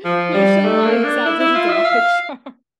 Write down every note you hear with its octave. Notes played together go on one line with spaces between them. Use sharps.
F3
G3
A3
A#3
D4
E4
E4
F4
E5
F5